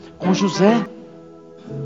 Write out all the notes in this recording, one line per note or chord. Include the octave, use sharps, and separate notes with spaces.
E3 G#3 D4 F4 C5 C#5
B5 C6
G3 G4 B5
E3 B3 G4 A#6